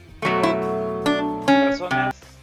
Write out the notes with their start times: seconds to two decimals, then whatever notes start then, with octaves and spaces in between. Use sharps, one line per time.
0.22 B2 F#3 A3
0.43 E4
1.06 D4
1.48 C#4
1.91 C3